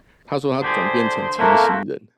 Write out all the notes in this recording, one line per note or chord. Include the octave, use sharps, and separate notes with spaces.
D3 G4 G#4 C5
A3 A#3 C4 E4 F#4 A5